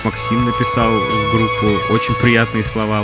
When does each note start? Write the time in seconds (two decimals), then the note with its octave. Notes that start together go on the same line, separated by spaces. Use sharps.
0.16 B4 C#6